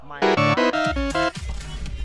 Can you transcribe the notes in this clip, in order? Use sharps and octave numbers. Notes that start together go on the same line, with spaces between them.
G3 E4 F#4 G#4 A#4 B4
A2 D3 C#5 D5 C#6 E6
B3 D#4 E4 B4 C5
D#4 E5 F5
C#4
E4 C5 F5